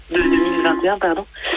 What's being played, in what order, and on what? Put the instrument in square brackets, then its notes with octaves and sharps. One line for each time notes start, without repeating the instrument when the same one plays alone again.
[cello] C#4 [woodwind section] E4 F4